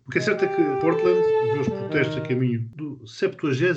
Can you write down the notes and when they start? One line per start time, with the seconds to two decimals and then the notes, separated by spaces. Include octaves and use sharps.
0.15 G#3
0.37 G4
0.90 A4
1.69 G3
1.88 D#3